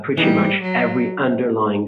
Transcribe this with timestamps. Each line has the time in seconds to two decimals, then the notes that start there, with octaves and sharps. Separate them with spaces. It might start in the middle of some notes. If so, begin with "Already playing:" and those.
0.17 E3 G3 B3 D#4
0.61 F#3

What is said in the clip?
pretty much every underlying